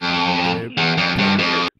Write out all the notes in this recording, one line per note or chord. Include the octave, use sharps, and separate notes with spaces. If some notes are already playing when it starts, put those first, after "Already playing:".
Already playing: F2
E2
F2
G2
F2